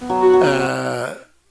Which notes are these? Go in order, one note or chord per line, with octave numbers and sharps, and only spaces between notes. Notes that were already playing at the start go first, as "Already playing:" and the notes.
Already playing: B3
F#3
F#4
F#3